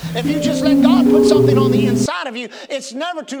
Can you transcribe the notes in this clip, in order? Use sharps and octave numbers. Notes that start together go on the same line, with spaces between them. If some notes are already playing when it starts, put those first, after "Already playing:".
E3
D4
C4
C#4
B3
D4
G#4
G4
B2
A3
G#3
C4